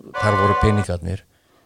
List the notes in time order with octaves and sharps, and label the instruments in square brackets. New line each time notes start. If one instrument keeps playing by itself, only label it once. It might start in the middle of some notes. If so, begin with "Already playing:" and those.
[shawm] B4 [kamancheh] C#5 D5 [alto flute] F#5 [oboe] C6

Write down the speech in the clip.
þar voru peningarnir.